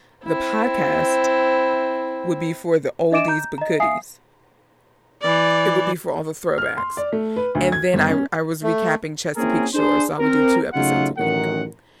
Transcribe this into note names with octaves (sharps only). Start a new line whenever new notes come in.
C4 E4
D4 D#5 E5 D6 D7 E7
A#5 G6
D#5 A#5
E5 F5 G#5 D#6 C7
E3 D5
F6
C6
D5
A3
B4
D2
G#6
G1
C#4
A3
A#3 C4 C#4 E4 G#4 A#4
D4 G#4 C5
C4 A#4
C#3 F#3 A3 D#4 F4 F#5
A1 F#2 D#3 A#4 F#5